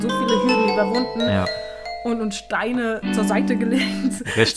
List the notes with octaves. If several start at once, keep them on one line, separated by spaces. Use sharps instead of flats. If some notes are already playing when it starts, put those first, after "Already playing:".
Already playing: D3 G3 A#3 D#4 G#4
C5 C6
B4 B5
A4 A5
F#5
E5
D#5
E5
F5
G3 B3 D4 F#4 A4
E5